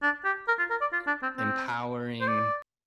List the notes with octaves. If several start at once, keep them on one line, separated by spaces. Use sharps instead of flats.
D4
G4
A#4
F4
A#4
D5
F4
D4
C4
C4
C5
D5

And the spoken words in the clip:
empowering